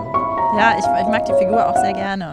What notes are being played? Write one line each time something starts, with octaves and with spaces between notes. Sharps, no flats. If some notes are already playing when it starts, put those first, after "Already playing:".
Already playing: B5
C#6
A#5
G#5
F5
D#5
C#5
F5
F#5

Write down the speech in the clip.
Ja. Ja, ich, ich mag die Figur auch sehr gerne.